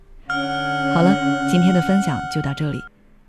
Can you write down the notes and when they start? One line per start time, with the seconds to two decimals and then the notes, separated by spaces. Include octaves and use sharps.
0.30 D3 C#4 F#5 F6